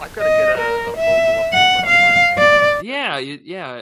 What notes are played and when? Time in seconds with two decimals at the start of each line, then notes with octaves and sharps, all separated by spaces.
0.21 D#5
0.58 A#4
0.97 E5
1.53 F#5
1.87 F5
2.38 D5